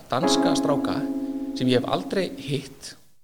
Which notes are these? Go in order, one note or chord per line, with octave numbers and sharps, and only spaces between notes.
C4 C#4 E4 G#4 C5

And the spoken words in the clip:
danska stráka sem ég hef aldrei hitt